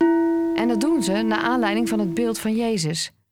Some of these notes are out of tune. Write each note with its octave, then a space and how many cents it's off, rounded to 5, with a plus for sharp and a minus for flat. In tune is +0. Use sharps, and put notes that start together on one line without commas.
E4 +15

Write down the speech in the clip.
En dat doen ze naar aanleiding van het beeld van Jezus.